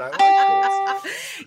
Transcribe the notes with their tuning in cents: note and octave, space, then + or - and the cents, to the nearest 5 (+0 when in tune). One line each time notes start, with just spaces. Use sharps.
G4 +0